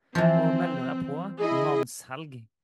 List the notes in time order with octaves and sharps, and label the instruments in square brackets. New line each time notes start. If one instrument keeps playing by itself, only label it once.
[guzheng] E3 F3 [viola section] C4
[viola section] E4 G#4 D#5